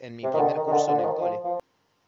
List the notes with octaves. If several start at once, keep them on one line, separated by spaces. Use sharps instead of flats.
C3
D#3
D3
D#3
D#3
D3
D3
F3
D#3
F3
F3